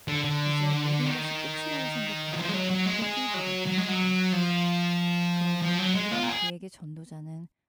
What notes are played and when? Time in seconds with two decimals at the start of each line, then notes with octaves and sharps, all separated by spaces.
0.08 D3
0.24 D3
1.06 D#3
2.32 F#3
2.36 F3
2.48 G#3
2.53 F#3
2.69 F#3
2.85 G#3
3.02 G#3
3.34 F#3
3.67 F#3
3.78 G#3
3.88 F#3
4.32 F3
5.63 F3
5.79 F#3
5.95 G#3
6.12 F4
6.23 A#4
6.28 G#4